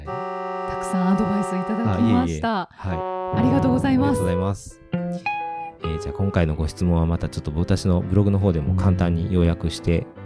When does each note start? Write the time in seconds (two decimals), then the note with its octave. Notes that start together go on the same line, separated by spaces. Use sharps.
0.06 F#3 G4
2.89 F#3
3.32 E2 G#2 D3
3.97 B4
4.93 F3
5.26 G#5
5.84 G#4
8.67 F#2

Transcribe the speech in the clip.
はい。たくさんアドバイスいただきました。あはい。りがとうございますありがとうご。ざいます。えーじゃあ今回のご質問はまたちょっと私のブログの方でも簡単に要約して